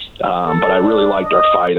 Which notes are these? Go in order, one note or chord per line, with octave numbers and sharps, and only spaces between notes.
A4
D4
D#5